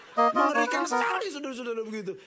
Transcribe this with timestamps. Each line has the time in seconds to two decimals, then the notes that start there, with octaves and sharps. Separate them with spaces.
0.17 A#3 D#5
0.35 C#4 F4 D#5
0.54 A#3 C#5
0.67 B4
0.73 C#4 F4
0.91 B3 A#4
1.09 F#4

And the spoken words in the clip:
Mengerikan sekali saudara-saudara begitu.